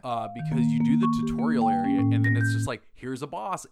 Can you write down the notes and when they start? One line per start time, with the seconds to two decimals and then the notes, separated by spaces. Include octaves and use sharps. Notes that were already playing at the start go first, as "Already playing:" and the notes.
0.11 F5
0.39 D#3
0.52 A#3
0.81 A#3
1.03 C#6
1.23 G4
1.39 A#3
1.61 G5
1.85 C#4
1.99 A2
2.24 A#6
2.41 G6